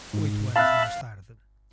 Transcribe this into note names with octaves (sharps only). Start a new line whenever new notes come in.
G#2
E5 F5 A5 B5 F6 F#6 A6